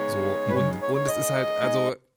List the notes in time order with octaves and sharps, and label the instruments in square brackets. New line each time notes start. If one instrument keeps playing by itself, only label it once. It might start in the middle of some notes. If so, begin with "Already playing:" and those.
Already playing: [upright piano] C#3 G#3 B3 D#4 [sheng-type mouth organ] C#5
[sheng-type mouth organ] B4
C#5
C#5
C#5
D#5
[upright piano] G#3 D#4 G#4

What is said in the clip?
So. Und, und es ist halt, also,